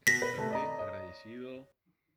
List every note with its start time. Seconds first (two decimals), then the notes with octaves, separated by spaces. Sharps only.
0.07 B2 A#6 B6
0.22 B4
0.38 C3 A3 A4
0.51 D5 D#5 A#5
0.78 C#5 D#5